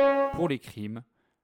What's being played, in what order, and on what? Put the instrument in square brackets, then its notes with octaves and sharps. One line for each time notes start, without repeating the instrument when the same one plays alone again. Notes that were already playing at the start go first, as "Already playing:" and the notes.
Already playing: [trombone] C#4 [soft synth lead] C#5